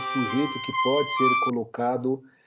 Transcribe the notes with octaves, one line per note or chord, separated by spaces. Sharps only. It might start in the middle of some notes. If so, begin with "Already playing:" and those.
Already playing: C4 G4 D6
C6
C6
D6